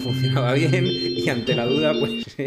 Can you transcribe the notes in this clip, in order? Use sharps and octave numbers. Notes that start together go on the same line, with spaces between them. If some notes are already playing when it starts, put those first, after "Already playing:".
Already playing: C4
C3
G4
C4 G4
F4 A4
F4
F4 A4
A#3 G4 A#4
G4 A#4
F4 A4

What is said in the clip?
funcionaba bien y ante la duda, pues